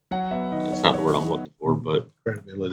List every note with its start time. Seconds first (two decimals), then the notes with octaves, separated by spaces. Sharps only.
0.11 F#3 F#5
0.31 B3 E5
0.52 D#3 D#5
0.72 D#3 C#5
0.92 D#3 C#5
1.03 B4
1.13 B3